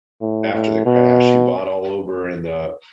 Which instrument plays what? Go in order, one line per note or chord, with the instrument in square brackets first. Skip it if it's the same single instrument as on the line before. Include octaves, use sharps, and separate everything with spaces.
[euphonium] A2
A2
B2